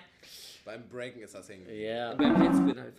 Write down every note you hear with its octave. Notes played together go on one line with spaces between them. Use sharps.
D4
B3
E4
F#3
C#4